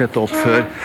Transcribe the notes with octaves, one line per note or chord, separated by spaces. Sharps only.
D#4